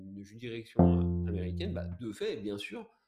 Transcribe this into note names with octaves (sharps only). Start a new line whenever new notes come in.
F2 F3